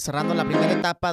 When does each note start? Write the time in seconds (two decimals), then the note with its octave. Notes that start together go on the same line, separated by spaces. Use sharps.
0.19 G#3 C4
0.53 E3 G3 G#3 C4 D#4 F4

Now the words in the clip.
cerrando la primera etapa